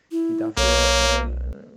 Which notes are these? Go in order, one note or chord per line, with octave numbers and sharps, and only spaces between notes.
E4
B1 A#3 C#5